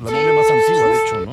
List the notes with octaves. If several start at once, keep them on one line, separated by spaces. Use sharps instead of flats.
A4